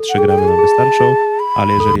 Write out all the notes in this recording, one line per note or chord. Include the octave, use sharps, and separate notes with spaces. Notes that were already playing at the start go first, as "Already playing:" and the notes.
Already playing: A4
F#5
G#4 G5
A4 G5
G#5
G#4
A5
G#4
G#4
B5
A4